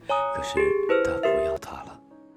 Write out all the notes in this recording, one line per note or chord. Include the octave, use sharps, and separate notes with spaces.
C#5 G#5 A#5 D#6
G4 G#4
E4 B4 C5 F6
G4 A#4 E5